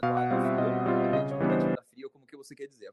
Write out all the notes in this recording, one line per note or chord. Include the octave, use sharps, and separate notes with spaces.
B2 F5
F#5
G3 C4 F4 F5
E5
B2 D#5
G3 C4 F4
C#3 D#5
C#5
E3 G3 B3 D4
C5